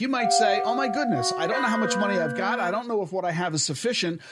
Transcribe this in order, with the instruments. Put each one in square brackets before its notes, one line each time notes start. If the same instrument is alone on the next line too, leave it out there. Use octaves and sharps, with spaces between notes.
[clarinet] G4 [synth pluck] F5 [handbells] F#5
[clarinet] F#4
[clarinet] C5 [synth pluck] B5 F#6 [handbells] D#6 A#6
[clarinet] A#3 [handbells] B4 G6